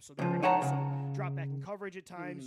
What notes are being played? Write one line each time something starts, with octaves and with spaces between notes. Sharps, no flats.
C#2 F3
D#4 C#5 F#5 A5 A#5
C#3